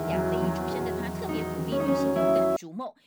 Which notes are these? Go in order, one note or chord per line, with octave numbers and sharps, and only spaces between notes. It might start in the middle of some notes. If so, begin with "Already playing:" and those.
Already playing: E2 D#3 E4
F#3
F#3
E2
F#3
E2 D#4
D#3
C#4
D#4
F#3 C#4
F#3 E4